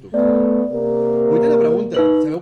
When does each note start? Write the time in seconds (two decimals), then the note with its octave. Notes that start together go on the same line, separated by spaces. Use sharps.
0.14 A3 B3 D5
0.72 C3 A#3 A#4
1.94 D#4 B4 F#7